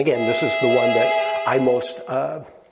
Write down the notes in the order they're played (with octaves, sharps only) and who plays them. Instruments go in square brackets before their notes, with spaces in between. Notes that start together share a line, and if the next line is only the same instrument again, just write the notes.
[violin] G#4 E5